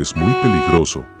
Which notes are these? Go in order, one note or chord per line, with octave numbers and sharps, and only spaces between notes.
F#4